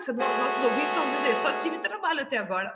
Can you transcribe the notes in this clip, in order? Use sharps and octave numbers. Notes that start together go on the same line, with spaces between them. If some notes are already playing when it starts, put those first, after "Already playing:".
G#3 A3 B3 F#4 G#4 C#5